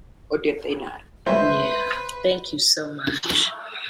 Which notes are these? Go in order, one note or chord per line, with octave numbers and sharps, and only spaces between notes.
F#2 G#3 C4 B4 C5 E5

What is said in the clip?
or did they not? Yeah. Thank you so much.